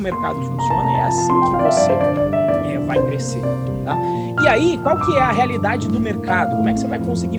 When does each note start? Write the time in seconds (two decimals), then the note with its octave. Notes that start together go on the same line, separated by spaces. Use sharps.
0.12 A#3 C6
0.35 C3
0.58 A#3 A#5
0.70 A5
0.83 C3 A#5
0.95 A5
1.06 F3 A5
1.18 A5
1.30 C4 C6
1.42 G5
1.54 C4 F5
1.59 D5
1.65 E5
1.77 G2 D5
1.89 C5
2.01 D3 D5
2.17 D5
2.25 G3
2.33 E5
2.48 E2 D5
2.72 D3
2.96 C3 C5
3.19 A#3
3.43 C3 D5
3.67 G3
3.91 F3 A5
4.14 A#2
4.38 A#2 F6
4.62 A#2
4.85 G2 E6
4.96 E6
5.01 D6
5.09 D3
5.17 D6
5.33 G2
5.57 G2
5.81 A2
6.04 A#3
6.28 A2 F5
6.52 A2
6.75 C4
6.99 F2